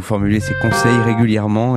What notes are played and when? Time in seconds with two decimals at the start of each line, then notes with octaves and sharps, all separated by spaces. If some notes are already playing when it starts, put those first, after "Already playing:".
0.20 F#1 C#3
0.42 C5
0.71 G3 A#3 B3 G4